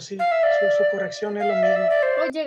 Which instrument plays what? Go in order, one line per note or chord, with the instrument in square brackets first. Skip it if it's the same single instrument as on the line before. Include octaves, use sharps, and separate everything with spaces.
[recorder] F5
E5
D5
F5
E5
D5
E5
D5
C5